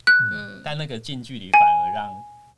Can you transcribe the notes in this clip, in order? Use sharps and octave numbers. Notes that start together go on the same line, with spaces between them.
F#6
G#5